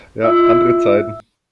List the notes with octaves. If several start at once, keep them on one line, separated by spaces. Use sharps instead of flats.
E4 F4 E5 E6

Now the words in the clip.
Ja, andere Zeiten.